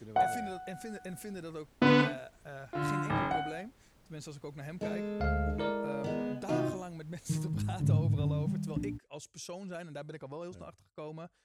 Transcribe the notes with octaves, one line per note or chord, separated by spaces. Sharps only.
F#5
D3 B3
D3 F4
F#1 D#3
F#5
G#3 A4
D2 F5
E4 A#4 D5
G#3 B3
C3 D#4 F4 F#4
D#3
G#1 G#2
A1 G#2 D3
F#2 D3
D#3 G3
A#1 D4